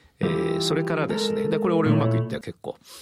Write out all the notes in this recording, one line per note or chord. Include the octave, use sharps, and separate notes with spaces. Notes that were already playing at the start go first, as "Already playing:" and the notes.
E3 G3 E4 F4 G4
G#3 A4 A#4
A#2 A3 C#4 E4 C#5